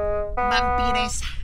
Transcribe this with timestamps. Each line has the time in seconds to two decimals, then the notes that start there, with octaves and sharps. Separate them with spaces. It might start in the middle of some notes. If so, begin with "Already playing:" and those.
Already playing: G#3
0.37 B3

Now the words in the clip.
Vampiresa.